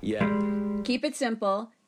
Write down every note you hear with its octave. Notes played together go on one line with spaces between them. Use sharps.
G3 G#3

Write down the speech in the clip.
Yeah. Keep it simple.